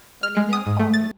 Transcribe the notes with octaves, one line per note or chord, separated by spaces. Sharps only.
F6
G#3
D#6
G#2
A3
A6